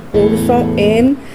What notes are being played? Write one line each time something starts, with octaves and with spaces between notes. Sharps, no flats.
E2 A2